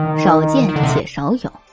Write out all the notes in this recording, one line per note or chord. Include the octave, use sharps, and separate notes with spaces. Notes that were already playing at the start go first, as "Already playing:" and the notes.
Already playing: D#3
D#3
D3
C3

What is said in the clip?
少见且少有，